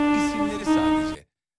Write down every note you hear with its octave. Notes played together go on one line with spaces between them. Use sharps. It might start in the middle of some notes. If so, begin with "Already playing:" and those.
Already playing: D4
D#4